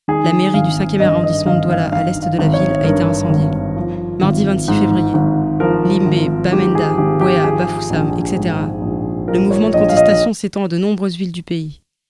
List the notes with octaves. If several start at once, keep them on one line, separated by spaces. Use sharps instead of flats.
D#3 G#4
G#1 F5
G2 D#5
D#5
G#1 F5
F5
D#3 F5
F5
G#1
C#5
G2 A#4
G#1
F3
G#1
G#2
G#1
F3 A#4
G#1
G#2 G4
G#4
G#1 G4
G4
F3 G#4
A#1
G#2
A#1
F3 A#4
C#5
A#1 D#5
F5
D#5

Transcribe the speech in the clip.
La mairie du 5e arrondissement de Douala, à l'est de la ville, a été incendiée. Mardi 26 février. Limbe, Bamenda, Boya, Bafoussam, etc. Le mouvement de contestation s'étend à de nombreuses villes du pays.